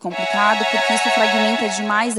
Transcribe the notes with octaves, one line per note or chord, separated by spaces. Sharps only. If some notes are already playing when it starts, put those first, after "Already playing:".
C#5 E5 F#5 G#5 A#5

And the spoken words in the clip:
complicado, porque isso fragmenta demais